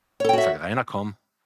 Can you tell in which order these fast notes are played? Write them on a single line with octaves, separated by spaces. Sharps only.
C#5 A4 G5 F#4 E5